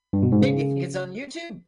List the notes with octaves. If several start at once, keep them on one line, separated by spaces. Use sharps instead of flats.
G2
B2
G#2
C#3